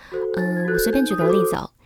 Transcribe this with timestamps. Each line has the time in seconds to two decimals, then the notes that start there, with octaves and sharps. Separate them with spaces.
0.12 F#4 A4 C5
0.38 D#4 A6
0.57 G#6
0.65 F#4 A4 C5 F#6
0.75 G6
0.93 D#4 G6
1.11 D#6
1.19 F#4 A4 C5
1.29 D6